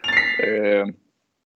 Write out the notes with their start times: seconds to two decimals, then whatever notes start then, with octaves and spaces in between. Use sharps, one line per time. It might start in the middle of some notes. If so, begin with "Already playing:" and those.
0.04 F7
0.08 A6
0.12 C7
0.17 B6